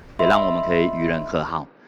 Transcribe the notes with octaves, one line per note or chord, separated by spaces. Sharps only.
D#5 E5 B5 C6